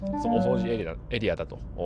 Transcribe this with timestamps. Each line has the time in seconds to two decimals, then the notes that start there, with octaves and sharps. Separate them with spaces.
0.01 G3
0.13 D4
0.24 A#3
0.35 F#3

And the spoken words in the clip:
お掃除エリアエリアだと